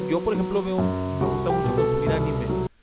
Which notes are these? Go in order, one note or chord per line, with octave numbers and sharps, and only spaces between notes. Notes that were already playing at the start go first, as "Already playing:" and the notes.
Already playing: F#3 B3
F#3
F#2
C2 F#4
G4
B2
A4
C2
F#3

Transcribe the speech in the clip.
Yo, por ejemplo, veo me gusta mucho consumir anime.